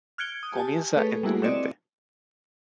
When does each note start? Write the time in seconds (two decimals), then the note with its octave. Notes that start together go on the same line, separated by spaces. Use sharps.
0.18 F6 F#6 G#6 C#7 D7 G7
0.43 D#6
0.55 G4 G#5 A5
0.96 A3 G#4 A4 B4 C#5
1.23 G3 A3 A#3 E4 F#4 G#4
1.43 C4 D5 D#5 C#7 E7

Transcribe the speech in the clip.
comienza en tu mente.